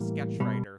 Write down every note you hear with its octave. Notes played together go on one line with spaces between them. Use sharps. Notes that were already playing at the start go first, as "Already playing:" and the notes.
Already playing: A2 E3 G3 A#3 A#4
B2 G3